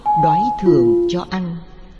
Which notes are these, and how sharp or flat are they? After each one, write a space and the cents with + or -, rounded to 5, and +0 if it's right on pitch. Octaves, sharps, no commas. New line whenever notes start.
G#5 +15
F4 -10